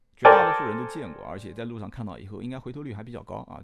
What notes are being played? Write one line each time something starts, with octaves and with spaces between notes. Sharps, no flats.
A4 A#4 C5 D5 G5 G#5